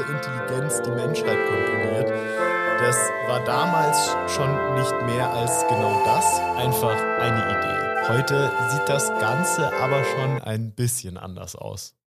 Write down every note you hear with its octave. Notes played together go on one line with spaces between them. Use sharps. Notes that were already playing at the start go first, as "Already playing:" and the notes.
Already playing: A3 F4
F3
G2
A#2
A3
F3 E4 G4
A#2
A2
A3
F3 A4 C5
A2
G2 C5 E5
A3
D3 F5 A5
G2
F2 C5 E5
G3
D3
F2
F2 F5 A5
E3
C3
F2
F2
A3
E3 E5 G5
F2
G2
A3
G5
F3 F5 A5
G2
G2
A3
F3 F5 A5
G2
G3 A4 C5
A#2